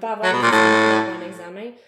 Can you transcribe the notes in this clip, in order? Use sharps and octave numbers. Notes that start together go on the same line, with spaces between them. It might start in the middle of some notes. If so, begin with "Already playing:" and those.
F#3
B2
A#2
A2